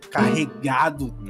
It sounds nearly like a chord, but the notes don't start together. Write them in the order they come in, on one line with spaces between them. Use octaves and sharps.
G#3 A#3 F#4